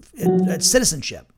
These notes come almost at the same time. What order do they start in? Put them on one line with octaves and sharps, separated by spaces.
F3 F#4 F#3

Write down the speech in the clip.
uh, uh, citizenship.